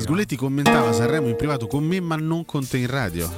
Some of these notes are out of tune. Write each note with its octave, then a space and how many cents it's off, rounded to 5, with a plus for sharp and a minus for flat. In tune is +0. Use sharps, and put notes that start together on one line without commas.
A#3 +0 D#4 +30 G#5 +15